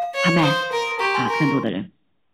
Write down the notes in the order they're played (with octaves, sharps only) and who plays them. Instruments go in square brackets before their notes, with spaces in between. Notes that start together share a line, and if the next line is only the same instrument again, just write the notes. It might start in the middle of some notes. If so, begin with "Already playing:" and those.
Already playing: [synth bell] F5
[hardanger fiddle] C#5
[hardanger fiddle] C5 [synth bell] C6 D#6
[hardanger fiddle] A#4
[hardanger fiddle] G4 [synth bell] A#5 C#6
[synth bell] G#5 C6
[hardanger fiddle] A#4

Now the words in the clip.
阿门啊，更多的人。